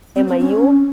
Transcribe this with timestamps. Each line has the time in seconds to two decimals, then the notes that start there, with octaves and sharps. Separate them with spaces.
0.16 C4
0.27 C4
0.39 C#4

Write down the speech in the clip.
הם היו,